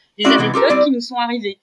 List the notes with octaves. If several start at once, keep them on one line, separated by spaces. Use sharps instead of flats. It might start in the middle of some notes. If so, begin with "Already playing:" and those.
C4 C#4 E4 F#4 D5
C3 E3 G#3 B3
F4 G4 A4 A#4
G3 C4 E4 D5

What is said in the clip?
les anecdotes qui nous sont arrivées.